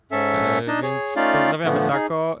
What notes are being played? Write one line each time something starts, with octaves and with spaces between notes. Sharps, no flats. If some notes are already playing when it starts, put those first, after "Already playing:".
G#2 C#4 A4 E5
D4 D#4 D#5 A5
G#4 C#5
A3 C#4 D#4 F4 D5 F5
A2 D3 E3 F3 A3 B3
D#4 G#4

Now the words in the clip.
E, więc pozdrawiamy Taco.